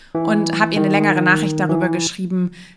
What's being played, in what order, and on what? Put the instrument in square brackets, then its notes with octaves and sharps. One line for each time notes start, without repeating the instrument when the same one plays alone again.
[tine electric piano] E3
D#3
E3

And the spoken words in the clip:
und habe ihr eine längere Nachricht darüber geschrieben,